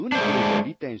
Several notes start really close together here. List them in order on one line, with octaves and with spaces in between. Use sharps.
D4 C5 A3 G#4 G#3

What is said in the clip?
único israelita en